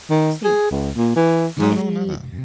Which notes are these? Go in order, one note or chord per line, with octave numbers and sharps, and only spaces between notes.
D#3
G#4
C#2
A#2
E3
G#2